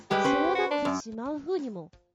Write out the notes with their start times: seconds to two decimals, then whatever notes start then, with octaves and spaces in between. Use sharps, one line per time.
0.11 G3 G#3 G4 B4
0.24 C#4 B4 C5
0.55 F#4
0.71 D4
0.85 F#2